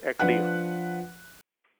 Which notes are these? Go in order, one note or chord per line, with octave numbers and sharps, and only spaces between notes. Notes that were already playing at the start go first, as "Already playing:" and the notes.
F3 D4 B4 F#5 F#6